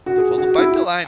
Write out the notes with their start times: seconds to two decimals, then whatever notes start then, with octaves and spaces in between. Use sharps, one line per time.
0.06 F#4
0.18 G#4
0.38 F#4
0.58 E4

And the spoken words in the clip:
Tô falando do Pipeline.